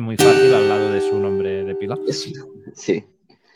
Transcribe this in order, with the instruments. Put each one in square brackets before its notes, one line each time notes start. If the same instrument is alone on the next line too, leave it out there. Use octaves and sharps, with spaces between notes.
[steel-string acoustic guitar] D#4 G4 F#5 A5